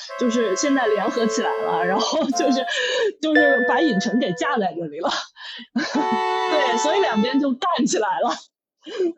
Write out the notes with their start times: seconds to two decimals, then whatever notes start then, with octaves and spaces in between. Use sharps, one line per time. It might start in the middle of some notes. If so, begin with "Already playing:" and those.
0.09 C5 C#5 E5
1.17 A4
2.32 A3 C4 F5
3.35 B4 F5 A6
5.96 F#4 A4 A5 B5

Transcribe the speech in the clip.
就是现在联合起来了，然后就是就是把影城给架在这里了。对，所以两边就干起来了，